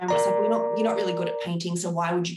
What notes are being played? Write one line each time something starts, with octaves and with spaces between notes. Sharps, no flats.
A#4 D5 A#5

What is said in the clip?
where It's like we're not you're not really good at painting, so why would you